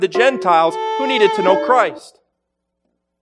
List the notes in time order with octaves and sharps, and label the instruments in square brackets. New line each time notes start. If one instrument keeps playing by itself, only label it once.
[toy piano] F#4 B4 F5
[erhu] A4
[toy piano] D#4 E4 D5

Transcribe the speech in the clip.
the Gentiles who needed to know Christ.